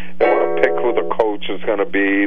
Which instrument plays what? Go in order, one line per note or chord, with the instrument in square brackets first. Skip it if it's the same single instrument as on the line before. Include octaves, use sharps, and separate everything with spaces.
[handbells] F4 G#4 B4 D5 F#5